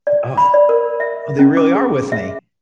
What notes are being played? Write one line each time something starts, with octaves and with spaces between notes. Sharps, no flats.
D5
B5
D5
A#4
E5
C#4
D6
G#4
E5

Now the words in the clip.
oh, oh they really are with me.